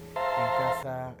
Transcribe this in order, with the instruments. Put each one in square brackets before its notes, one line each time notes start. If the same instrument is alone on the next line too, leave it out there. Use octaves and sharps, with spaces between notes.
[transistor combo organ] C5 E5 F5 A5 A#5 C6